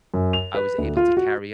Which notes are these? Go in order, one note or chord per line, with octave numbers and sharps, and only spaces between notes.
F#2
F7
B4
D2
F4
F#4